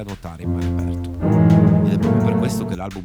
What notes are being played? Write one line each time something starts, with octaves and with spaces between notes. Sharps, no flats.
F2
F#2 A2 D#3 E3 F#3 G#3
A2 C#3 F#3 A3 A#3